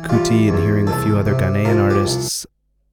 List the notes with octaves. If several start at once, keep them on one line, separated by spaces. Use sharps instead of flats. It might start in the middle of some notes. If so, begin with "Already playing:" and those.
Already playing: E3
G3 F4
E2
C2 A4
C3
F3 A#4
G4
C2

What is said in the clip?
Kuti and hearing a few other Ghanaian artists,